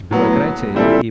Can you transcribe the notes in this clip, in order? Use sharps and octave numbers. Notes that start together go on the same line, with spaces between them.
A2 F#3 B3
A#2 G3 C4 E4 A4